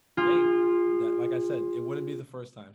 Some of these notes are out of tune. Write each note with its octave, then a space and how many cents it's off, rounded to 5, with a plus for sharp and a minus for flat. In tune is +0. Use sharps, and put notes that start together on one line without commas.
F4 +0 G#4 -35